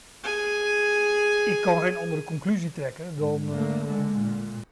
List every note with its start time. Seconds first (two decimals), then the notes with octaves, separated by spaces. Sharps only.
0.24 G#4 G#5
3.16 G#2
3.50 A3 A#3
3.84 D3 G#3
4.17 A#2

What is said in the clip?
Ik kan geen andere conclusie trekken dan. Uh,